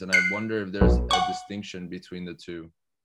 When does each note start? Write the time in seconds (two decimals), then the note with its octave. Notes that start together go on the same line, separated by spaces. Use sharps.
0.13 F#6 C7
0.81 B1
1.11 F#5 C#6